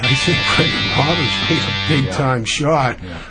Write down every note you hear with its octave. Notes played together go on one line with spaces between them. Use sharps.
G2 D4